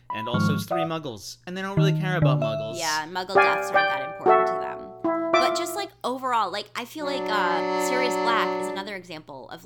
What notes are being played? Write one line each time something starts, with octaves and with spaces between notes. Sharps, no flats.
B5
G#2 D#3 F3 G#3 C#6 F6
D5 E5 F#5 D#6
D#3
D3
E5
G4 D5 F5 G#5
D5 G5
F#4 A4 E5
E4
F4 E5 D6
F#3 D4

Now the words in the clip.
And also, it's three Muggles, and they don't really care about Muggles. Yeah, Muggle deaths aren't that important to them. But just like overall, like I feel like uh Sirius Black is another example of